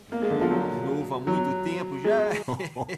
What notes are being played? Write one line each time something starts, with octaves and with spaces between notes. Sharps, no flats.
A#3
G#3
D3
F3
F#3
F#3
G#3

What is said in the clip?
é, novo há muito tempo já.